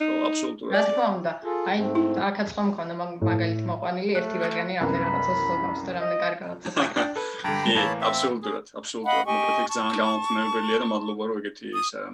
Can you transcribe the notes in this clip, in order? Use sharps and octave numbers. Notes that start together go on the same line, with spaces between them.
D#4
D5
F4 G#4 A4
G#2 A3 C4
E4
A2
A3 F#6
C2 F#2 B3 B5
D#5
D4 D5 G5
A4 B4
G2 D3 G5 A#5 B5
A2 E3 A#3 C#5 A5 B5
C4 E5
G#4
D#5 F5 F#5 B5
G4 D#5 G#5 C#6
A5 C#6
D#6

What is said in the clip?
ხო აბსოლუტურად. რა თქმა უნდა. აი აქაც ხომ მქონდა მაგალითი მოყვანილი ერთი ვეგანი რამე რაღაცას ზოგავს და რამე კარგი რაღაცა კი აბსოლუტურად აბსოლუტურად. მოკლედ ეგ ძალიან გამომხნევებელია და მადლობა რომ ეგეთი